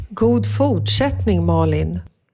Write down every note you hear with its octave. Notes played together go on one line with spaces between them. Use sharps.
G#2
G#2
F#2
E2
F#2
E2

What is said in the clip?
God fortsättning Malin.